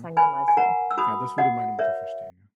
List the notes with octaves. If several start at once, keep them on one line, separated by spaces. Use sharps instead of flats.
B4 G#5 B5
G#5
A#4 F#5 A#5
E6
F#4 B5 D#6
F#4 D#5 F#5
A#4 C#5 E5